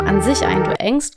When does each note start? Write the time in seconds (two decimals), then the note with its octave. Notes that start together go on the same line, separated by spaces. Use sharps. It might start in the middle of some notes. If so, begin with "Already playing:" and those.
Already playing: D#2 D#3 G4
0.08 A4
0.44 A#4
0.51 A4